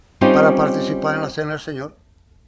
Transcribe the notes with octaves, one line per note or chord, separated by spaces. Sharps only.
G3 C4 C#4 D#4 F4 G4